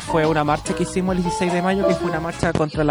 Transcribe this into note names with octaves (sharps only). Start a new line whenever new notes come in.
D4 A#5
D#4 B4
A4
F5 A#5
E4 F4 D5
F4 C5